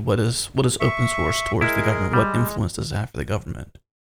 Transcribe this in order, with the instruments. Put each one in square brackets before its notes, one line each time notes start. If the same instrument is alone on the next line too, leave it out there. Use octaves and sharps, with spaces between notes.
[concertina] E5 C#6
[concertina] G#3 G#4 A#4 [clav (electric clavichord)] E4
[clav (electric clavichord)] G3 [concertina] G#3